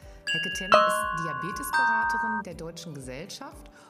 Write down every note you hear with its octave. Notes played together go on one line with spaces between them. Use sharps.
G#6 F7 F#7
D#5 C6 C#6 E6 F#6
A#5 D#6 G6